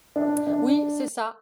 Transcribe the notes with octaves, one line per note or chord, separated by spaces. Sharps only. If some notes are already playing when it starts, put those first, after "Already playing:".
D4
D4